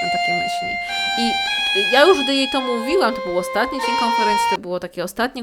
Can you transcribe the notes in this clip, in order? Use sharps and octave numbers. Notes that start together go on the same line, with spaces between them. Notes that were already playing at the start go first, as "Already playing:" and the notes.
Already playing: F5
G5
G#5
G#5
C5
A#4